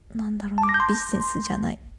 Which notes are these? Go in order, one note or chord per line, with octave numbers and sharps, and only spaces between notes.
A5
D6
A#6
G6
C6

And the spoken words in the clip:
うなんだろうなビジネスじゃない